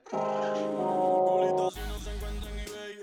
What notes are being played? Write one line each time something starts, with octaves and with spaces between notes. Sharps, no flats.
C3 D#3 G#3 C4
D#3 F#3 C4 D#4
F#2 D#3 F#3